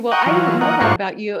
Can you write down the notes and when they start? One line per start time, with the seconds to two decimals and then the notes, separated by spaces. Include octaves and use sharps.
0.12 F#5 G5 A#5 C#6 D#6
0.26 E3 F#3 F4
0.61 A#3 A#4 D#5 F#5
0.81 G#2 D4 F4 F#4 C5 C#6